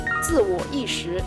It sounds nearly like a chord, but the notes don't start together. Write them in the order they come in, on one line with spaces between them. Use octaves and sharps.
A#6 F6 D#6